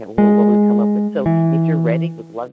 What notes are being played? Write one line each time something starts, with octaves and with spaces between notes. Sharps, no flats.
G#3
E3